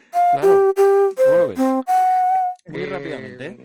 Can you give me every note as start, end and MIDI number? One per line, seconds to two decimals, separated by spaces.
0.14 0.35 77
0.42 0.70 67
0.77 1.06 67
1.18 1.42 72
1.57 1.80 60
1.87 2.48 78